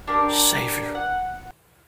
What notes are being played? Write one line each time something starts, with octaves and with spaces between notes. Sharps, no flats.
D4 G4 A#4
F#5